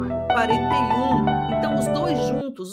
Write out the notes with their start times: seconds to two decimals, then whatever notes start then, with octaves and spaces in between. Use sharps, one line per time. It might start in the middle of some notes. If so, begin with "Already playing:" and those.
Already playing: E2 B2 G3
0.10 E5
0.30 F#5
0.50 E2 B2 G3 A5
0.71 B5
0.90 A5
1.11 D2 D3 G3 A5
1.27 F#5
1.32 G5
1.52 E5
1.71 D2 D3 G3 E5
1.86 D5
2.02 B4
2.18 B4